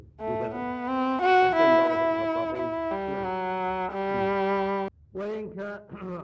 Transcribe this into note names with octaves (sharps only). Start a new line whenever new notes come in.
A3
B3
C4
F#4
E4
E4
E4
G3
F#3
G3